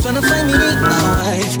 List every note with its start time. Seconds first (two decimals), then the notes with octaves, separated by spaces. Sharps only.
0.23 C3 G6 A6
0.52 C3 F#6 G#6
0.82 D#3 E6 F#6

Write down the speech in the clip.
tryna find me a wife.